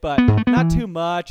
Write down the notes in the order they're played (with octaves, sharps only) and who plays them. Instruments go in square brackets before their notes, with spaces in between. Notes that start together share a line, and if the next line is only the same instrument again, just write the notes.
[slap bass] B3
G#2
A3
B3
E3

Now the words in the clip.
but not too much.